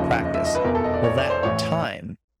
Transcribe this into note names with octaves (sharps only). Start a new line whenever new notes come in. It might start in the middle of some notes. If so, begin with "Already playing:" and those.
Already playing: F1 D#2 C#3 F3 D#5
D#5
E5
D#5
B4
F1 E2 B2 A#4
A4
D#5
D5
C#5
D5
C5
A1 A2 E3 C#5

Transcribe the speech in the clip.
practice. Well, that time